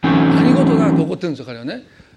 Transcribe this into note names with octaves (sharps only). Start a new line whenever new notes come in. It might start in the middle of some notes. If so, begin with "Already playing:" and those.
E3 F#3 A3 C4 C#4 D#4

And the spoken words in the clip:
何事だと怒ってるんですよ彼はね。